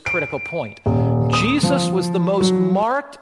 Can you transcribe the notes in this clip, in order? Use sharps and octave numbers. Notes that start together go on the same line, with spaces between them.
D7
D#1
D#6
F3
F#3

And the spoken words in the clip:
critical point. Jesus was the most marked